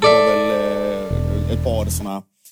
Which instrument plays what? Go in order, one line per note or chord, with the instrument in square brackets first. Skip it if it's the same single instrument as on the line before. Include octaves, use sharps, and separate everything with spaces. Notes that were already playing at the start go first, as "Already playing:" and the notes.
[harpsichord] A4 D5 E5
[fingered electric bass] E1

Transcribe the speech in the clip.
Det var väl eh, ett par såna,